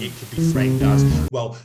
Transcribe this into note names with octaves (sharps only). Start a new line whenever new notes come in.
E3
C3
C#2 C#3
D#2